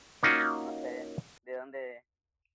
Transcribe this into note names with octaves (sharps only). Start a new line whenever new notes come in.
A#3 C#4 D#4 F4 F#4